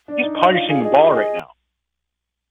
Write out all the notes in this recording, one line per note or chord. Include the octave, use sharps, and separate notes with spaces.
D4 D5
D#4
D#4 D#5
F4 F5
G#4 F5
G#4 D#5
G4 D#5
G#4